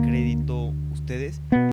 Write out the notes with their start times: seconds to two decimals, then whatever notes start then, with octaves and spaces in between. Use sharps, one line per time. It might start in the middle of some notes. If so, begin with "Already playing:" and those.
Already playing: D2 D3 A#3
1.52 B2 B3